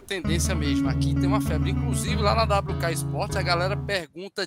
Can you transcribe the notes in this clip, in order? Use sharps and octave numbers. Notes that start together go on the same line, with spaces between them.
D#2 C#3 G#3
A3
C#4
D#2 C#3
C#4
D#2 C#3 A3
B3
B3
A3
D#2 C#3 G#3
E2 C#3
E2 C#3